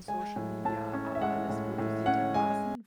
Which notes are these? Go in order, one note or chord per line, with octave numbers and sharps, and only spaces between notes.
G#3 G#5
A2
A2 A5
C#4
E5
G#3 F#5
A2
A2
C#4 F#5
G#3 G#5